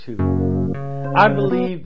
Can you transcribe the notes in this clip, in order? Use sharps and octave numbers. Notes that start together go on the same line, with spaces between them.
F#2 C#3 F#3 A#3
C#3
C#4 C5
B3